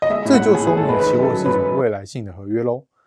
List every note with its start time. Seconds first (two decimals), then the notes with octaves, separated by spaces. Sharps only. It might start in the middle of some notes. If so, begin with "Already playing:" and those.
0.02 D#5
0.10 G#3 E5
0.25 A2
0.33 F#5
0.40 A2
0.55 A2 G#4
0.67 A2 G#4
0.77 A4
0.85 G#3 B4
1.00 D#3 B4
1.15 F#2
1.23 A4
1.30 F#3
1.46 F#2 B4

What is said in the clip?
这就说明了期货是一种未来性的合约喽。